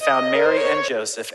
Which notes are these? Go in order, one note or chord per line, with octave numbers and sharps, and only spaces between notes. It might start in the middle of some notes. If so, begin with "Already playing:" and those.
Already playing: D#5
A#4
C5
C#5